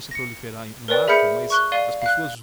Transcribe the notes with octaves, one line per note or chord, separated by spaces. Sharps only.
A#6 C#7
A#4 B4 C#5 D5 G5
G#4 E5 B5 F6 G6 C#7
C#6 F#6 G7
D5 F5 D#7 G7
F5 F#6